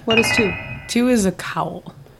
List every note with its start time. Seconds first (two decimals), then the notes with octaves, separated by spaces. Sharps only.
0.11 F7
0.17 D#7
0.24 C7
0.31 B6
0.37 D#7